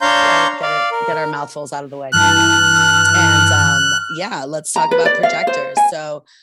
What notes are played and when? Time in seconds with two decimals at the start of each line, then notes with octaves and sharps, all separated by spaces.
0.01 D4 C#5 F5 A#5 C6 G6
0.62 D5 F5
0.91 A#4
2.13 G2 E3 A5 F6 F#6
4.76 A#5
4.91 B4
5.05 D5
5.23 F5
5.47 C5
5.77 G#5